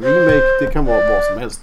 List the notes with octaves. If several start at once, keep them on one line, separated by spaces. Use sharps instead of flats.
C5
D5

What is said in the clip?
Remake det kan vara vad som helst.